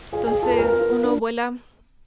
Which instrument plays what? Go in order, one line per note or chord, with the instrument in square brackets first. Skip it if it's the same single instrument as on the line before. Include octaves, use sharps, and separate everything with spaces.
[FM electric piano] F4 [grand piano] G#4
[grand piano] G#4
[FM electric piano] F4 [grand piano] A4
[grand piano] B4
A#4
[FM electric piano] F4
D4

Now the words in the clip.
Entonces uno vuela